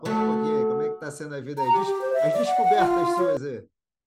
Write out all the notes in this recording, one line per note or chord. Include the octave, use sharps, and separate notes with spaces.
F#3 A3
A#5
G4
G4
C5
E5
D5
F#5
F#5
F4
F4
C#5